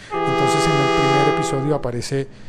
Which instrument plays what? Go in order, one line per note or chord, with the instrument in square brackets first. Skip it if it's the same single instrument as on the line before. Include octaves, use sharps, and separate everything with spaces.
[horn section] E3 G4 G#4